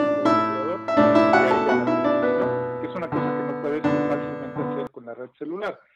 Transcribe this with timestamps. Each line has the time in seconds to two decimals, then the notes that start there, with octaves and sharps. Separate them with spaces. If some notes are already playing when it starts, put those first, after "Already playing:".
Already playing: A2 E3 A3 D4 D5
0.25 A2 A3 E4 E5
0.88 E5
0.97 A2 A3 D4 D5
1.15 E4 E5
1.33 F#4 F#5
1.51 A4 A5
1.68 B3 F#4 F#5
1.71 B2
1.87 E4 E5
2.04 D4 D5
2.22 B3 B4
2.40 B2 B3
3.12 D3 B3
3.84 D3 B3 D4
4.56 D3 B3